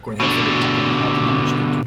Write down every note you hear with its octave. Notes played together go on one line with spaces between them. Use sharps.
B2 D3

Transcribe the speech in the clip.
konyhát felépíteni. Hát igen, nem is tudtunk,